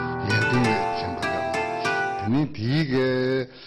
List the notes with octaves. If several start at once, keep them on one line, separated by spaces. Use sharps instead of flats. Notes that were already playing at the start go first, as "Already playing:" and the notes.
Already playing: E2 B2 G4 B4
B4
A4
G4
F4 A4
E4 G4
F4 A4
G4 B4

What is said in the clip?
yentinwe chebar la tini ti ge